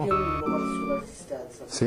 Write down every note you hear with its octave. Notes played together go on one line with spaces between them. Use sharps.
D2 D#5 C#6 E6
F#3 A3 C#4 D6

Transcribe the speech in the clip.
Anche un romanzo sulla resistenza, Sì.